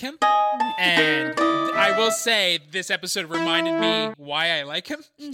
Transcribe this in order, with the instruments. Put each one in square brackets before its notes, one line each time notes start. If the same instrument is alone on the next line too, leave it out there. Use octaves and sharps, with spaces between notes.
[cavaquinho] D#5 G#5
A5
D#4 A#4
[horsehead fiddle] E4 [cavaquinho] D5 D#5
[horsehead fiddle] E5
[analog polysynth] E4
[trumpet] A3